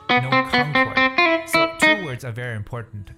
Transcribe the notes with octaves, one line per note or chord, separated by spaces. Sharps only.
B3
C4
B3
C4
C4
F4
E4
E4
D#4